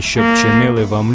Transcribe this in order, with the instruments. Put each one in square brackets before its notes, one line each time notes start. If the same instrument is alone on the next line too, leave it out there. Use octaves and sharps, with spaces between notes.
[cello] A#3